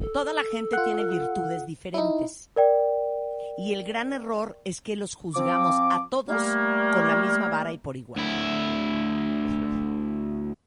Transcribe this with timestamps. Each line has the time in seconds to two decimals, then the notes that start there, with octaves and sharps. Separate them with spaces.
0.01 A4
0.73 F4 F#5
1.94 D#4 E4
2.56 A#4 D5 G5
5.35 F3 C4 D6
6.28 G3 A3 A#3
8.16 D2 E4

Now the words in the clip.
Toda la gente tiene virtudes diferentes. Y el gran error es que los juzgamos a todos con la misma vara y por igual. Eso es.